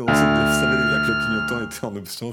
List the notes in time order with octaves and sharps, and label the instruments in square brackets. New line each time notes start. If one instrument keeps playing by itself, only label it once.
[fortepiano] D2 [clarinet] F6